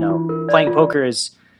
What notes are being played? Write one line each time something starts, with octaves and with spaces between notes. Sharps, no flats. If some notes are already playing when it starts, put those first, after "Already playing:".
Already playing: E3 D4
F4
A#4
D5
F4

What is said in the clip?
know playing poker is